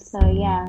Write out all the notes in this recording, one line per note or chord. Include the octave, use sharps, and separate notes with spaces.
F2